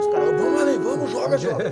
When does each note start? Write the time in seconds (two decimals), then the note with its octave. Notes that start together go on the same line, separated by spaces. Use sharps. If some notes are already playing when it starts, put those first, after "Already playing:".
Already playing: G#4
0.16 F#4
0.42 E4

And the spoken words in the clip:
Os caras, vamos ali, vamos, joga, joga.